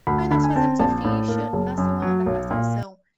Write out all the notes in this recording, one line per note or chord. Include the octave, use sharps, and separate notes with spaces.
D2 B5
D3 B5
G#5
C4 A5
A#1 A5
A2
A#3
F#1
F#2
F#3
B1
A#2